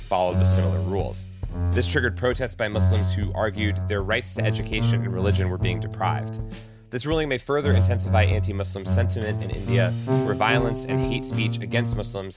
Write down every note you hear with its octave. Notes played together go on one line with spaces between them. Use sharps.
F#2
F2
F#2
F#2
A2
A#2
F#2
A2
A2
F#2
F#2
F#2
A2
A#2
C3
C3
C3
A#2
A#2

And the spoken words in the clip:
followed with similar rules. This triggered protests by Muslims who argued their rights to education and religion were being deprived. This ruling may further intensify anti Muslim sentiment in India, where violence and hate speech against Muslims